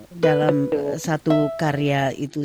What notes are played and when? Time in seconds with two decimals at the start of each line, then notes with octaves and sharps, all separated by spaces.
0.23 B4
1.30 E5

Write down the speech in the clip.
dalam Betul. satu karya itu